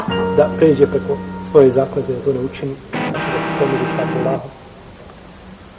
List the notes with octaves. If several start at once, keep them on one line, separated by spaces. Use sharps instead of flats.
F#2 A#4 F7
E2 G#2 D#3 B3
D#3 E3 G3